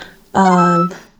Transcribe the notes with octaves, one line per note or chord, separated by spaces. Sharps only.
F#5
C6
E6